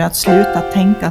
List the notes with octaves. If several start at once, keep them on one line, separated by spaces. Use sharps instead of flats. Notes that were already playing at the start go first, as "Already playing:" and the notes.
F4 G4 C5 F5 F#5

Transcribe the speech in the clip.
att sluta tänka